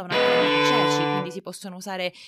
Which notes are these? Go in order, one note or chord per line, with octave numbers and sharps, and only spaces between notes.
G#3 B3 B4
D3